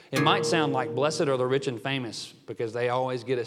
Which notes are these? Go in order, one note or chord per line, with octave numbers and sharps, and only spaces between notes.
A#2 D#3 A3 C#5 C6